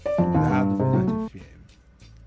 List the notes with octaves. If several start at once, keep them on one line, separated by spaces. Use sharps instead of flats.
D5
F2
D#2
G2
C3
F#3
A3